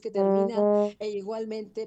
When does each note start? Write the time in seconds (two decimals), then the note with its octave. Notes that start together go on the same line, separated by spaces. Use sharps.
0.16 G3
0.56 G#3